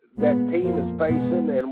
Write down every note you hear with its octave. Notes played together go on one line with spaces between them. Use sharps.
A#2 G#3 B3
F2 F3 A#3
B2 G#3 B3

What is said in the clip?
that team is facing and